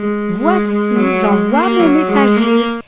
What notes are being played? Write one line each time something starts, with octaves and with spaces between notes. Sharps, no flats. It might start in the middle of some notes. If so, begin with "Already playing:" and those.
Already playing: G#3
G#3
G#3
F#3
G#3
A#3
F#3
G#3
A#3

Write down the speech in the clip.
Voici, j'envoie mon messager,